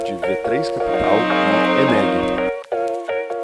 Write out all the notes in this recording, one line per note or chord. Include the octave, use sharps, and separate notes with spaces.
F#3 C4 D#4